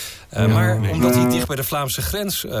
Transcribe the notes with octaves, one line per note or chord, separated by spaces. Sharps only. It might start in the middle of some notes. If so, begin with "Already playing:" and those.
A2
B2